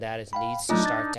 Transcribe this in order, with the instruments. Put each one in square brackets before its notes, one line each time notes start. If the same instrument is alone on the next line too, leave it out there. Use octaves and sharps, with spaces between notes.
[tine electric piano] F5 G5 B5
[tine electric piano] F#3 A3 F4 [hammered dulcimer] D4 D#4 A4
[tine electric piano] A6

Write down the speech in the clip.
that is, needs to start to